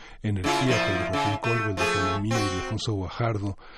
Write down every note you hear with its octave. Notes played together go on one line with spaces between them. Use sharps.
C#3 E4 F4
A#2 F3 E4
C#3
A3
F3 A3 G#4
C4 F#4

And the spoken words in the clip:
Energía, Pedro Joaquín Colwell, de Economía, Ildefonso Guajardo,